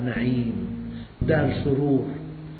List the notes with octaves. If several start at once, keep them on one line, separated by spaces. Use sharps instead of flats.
A1 A#3
F1 G2 B2 E3
D#3